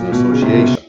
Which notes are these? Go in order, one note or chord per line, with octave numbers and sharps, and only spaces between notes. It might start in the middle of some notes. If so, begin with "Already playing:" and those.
Already playing: A#2
B2
C#3
C3
B2